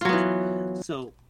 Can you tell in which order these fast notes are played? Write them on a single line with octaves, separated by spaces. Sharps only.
F4 F#3 B3 E3